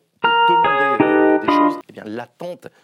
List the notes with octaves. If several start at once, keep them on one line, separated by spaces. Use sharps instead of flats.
A#4 A#5 F6
G#4 C#5 D#6
D#4 G4 A4 B4 D#5
D4 F4 D#5 B5 D#6